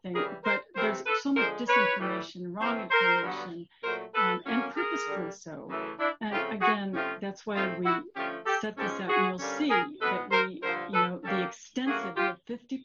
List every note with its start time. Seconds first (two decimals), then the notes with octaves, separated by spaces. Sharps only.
0.14 C#3 E3 G3 G#4 A#4
0.44 A#4 C5
0.75 C3 E3 A3 C4 A#4 C5
1.06 A4 B4
1.37 D3 F3 G#3 A#4 C5
1.67 B4 C#5
1.99 A2 E3 G3
2.60 A2 E3 A3 C4 A#4 C5
2.91 A#4 C5
3.22 G2 D3 F#3 B3
3.84 A#2 F#3 A3 A#4 C5
4.14 A4 B4
4.45 A2 F#3 A#3 C#4
4.76 G#4 A#4
5.07 D3 G3 A#3
5.68 F#2 C#3 E3 A3
5.99 D4 E4
6.31 C#3 F3 A3 C4 F4 G4
6.61 F#4 G#4
6.92 C3 F3 A3 C#4 F4 G4
7.54 G#2 F3 A3 C4 D#4 F4
7.85 E4 F#4
8.16 D3 F3 A3 C#4 F4 G4
8.46 G4 A4
8.77 G#2 F3 G#3 C#4 G4 A4
9.08 F#4 G#4
9.39 D3 G3 A#3 C#4
9.70 G#4 A#4
10.01 B2 G#3 B3 A4 B4
10.32 A#4 C5
10.63 G2 D3 F3 A#4 C5
10.94 A4 B4
11.24 D3 F#3 A#3 C#4 G4 A4
11.86 A2 F#3 A#3 C#4 F#4 G#4
12.17 F4 G4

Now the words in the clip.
thing, but there's so much disinformation, wrong information, um, and purposefully so. And again, that's why we set this out, and you'll see that we, you know, the extensive, we have 50